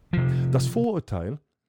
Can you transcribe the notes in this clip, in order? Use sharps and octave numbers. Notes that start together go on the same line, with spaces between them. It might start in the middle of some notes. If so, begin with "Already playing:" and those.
C3 F3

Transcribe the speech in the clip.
Das Vorurteil,